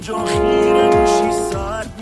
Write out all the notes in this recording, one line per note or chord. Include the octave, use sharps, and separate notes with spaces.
F#2 G#3 F4 G#4